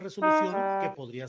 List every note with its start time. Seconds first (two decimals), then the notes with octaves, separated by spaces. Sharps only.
0.22 D#4
0.53 G3